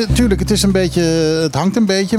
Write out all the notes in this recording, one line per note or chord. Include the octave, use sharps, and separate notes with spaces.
C2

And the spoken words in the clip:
Tuurlijk, het is een beetje. Het hangt een beetje.